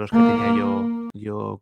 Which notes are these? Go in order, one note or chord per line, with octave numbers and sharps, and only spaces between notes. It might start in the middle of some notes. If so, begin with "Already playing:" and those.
A#3